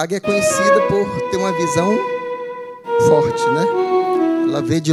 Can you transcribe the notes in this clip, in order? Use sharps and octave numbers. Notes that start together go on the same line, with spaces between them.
D#5
C#5
B4
A#4
A#4
F#4
E4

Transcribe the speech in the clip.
águia é conhecida por ter uma visão forte, né? Ela vê de